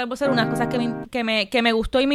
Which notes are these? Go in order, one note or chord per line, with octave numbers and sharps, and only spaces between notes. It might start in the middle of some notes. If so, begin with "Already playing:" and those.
C3 D#3 A#3